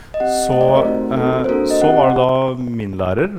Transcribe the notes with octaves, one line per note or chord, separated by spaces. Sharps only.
D#5
C4 G4 F#5
A3 C4 G4 D#5
D5
C5
A#4
A3 C4 D#4 F#4
C4 F#4 A4
C5
A#3 D4 F#4 A4 A#4
D#5
C4 G4 F#5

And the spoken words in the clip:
så, eh, så var det da min lærer.